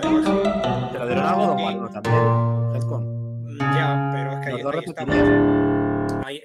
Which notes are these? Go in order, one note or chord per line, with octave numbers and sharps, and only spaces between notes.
D#4
G3
E5
B2
G3 F4
A#2
C#3
D1 D4 A6